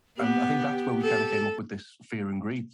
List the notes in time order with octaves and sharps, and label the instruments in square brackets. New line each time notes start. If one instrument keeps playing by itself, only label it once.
[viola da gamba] B3 [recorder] G4
[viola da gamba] A4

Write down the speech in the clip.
And I think that's where we kind of came up with this fear and greed